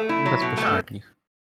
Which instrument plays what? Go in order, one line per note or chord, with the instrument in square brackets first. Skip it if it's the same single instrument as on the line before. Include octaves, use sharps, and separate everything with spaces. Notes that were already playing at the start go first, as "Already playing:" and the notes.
Already playing: [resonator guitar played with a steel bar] A3 [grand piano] A4
[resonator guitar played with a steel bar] E4
F#3
B2
A3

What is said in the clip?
Bezpośrednich.